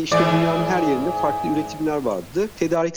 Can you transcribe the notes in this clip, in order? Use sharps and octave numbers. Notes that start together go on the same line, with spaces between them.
G#2 E3 D5